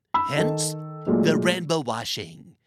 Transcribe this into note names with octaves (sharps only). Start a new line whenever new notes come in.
B5 E6
D#3 A4
A#2 F#3 G#3 A3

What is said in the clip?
hence the rainbow washing